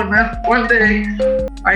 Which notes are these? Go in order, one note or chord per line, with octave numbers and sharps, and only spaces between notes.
F5
F5
A#6
G#3
C5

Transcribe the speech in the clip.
And then one day, I